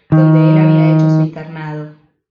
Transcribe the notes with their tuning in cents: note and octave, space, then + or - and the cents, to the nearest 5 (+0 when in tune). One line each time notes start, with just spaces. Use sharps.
D#3 +20